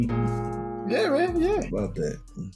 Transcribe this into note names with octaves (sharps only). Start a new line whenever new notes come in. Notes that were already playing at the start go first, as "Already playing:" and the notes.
A#2 G#3